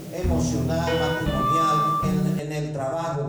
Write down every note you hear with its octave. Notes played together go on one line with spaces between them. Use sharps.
E2 B2
D#4 B4
G#3 D5
D#3 F#3